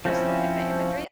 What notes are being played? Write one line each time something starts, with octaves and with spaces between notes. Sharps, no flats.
F3 C4 C#4 E4